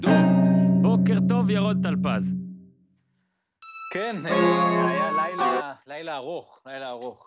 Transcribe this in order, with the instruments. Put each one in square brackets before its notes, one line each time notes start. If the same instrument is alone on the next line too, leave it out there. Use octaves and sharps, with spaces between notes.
[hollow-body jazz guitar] F#2 C3 D#4
[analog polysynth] E6
F3 G#3 C#5 C7
C#5
B3 C4 F#4 G4